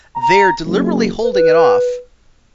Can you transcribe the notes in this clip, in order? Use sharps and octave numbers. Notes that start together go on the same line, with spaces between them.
A#5
F#1
B4